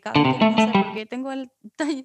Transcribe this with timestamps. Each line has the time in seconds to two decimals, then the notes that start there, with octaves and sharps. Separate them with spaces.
0.16 D3
0.25 C3
0.42 A3
0.58 A3
0.75 G3